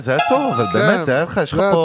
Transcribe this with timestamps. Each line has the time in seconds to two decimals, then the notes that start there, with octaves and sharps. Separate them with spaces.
0.19 F5 G#5 E6
0.52 D#6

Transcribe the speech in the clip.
זה היה טוב, אבל באמת, היה לך, יש לך זה היה פה...